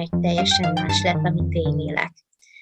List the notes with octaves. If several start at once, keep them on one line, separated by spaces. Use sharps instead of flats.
F2
G2 F5
G5
D#3 F5
G5
G2 A5
D#3
F2
D3